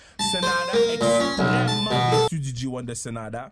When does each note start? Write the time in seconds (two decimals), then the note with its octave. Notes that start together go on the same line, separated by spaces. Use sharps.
0.19 A5
0.43 C5
0.73 A#3
1.01 A#2
1.20 C#4
1.39 B1
1.68 A5
1.91 B2
2.12 A4